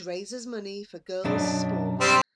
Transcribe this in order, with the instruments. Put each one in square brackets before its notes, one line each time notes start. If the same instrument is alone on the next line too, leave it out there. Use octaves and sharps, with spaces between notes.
[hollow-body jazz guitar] F#2 B2 D4
[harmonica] G3 C4